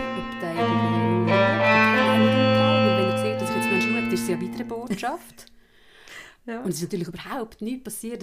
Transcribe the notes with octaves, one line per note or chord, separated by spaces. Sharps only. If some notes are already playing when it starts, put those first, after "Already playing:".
Already playing: A#2 C4
A2 A#3
G3
A3
A2 C4
A#2 A4